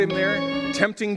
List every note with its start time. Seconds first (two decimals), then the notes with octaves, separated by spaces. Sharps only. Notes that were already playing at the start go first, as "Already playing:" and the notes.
Already playing: E3
0.11 C#4 C#5
0.31 C#4
0.53 D4
0.65 D4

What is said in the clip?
him there tempting